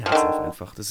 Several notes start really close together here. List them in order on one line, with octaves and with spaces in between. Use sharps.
F3 G3 D#3 D3